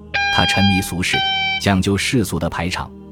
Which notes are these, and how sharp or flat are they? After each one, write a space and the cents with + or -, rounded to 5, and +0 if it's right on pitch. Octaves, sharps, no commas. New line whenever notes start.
G5 +40
G5 -20